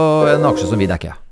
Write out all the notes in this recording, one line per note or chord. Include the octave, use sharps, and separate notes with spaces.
C5
B4
D#4